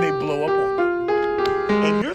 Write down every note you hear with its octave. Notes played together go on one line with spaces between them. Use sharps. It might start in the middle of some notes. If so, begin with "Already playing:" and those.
Already playing: G4
G4
F4
G#4
G4
G#3